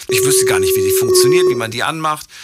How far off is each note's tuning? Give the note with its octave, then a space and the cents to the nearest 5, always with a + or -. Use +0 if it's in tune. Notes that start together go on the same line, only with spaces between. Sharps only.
F#4 +45
F#4 -20